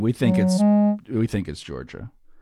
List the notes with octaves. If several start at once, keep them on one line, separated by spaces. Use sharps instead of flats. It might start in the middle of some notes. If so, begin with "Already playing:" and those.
F#3
G#3